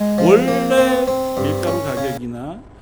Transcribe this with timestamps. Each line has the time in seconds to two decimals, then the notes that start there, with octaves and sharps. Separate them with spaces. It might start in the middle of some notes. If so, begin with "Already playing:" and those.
Already playing: G#3
0.18 F3
0.48 A#3
0.78 C4
1.08 C4
1.37 G2
1.67 C#4
1.97 C#3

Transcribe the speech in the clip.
원래 밀가루 가격이나